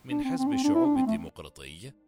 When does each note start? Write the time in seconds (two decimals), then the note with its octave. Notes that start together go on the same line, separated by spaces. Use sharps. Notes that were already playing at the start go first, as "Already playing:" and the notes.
0.11 D4
0.24 C4
0.38 C4
0.47 D4
0.53 C4
0.64 D4
0.75 E4
0.85 D4
0.96 C4
1.07 A3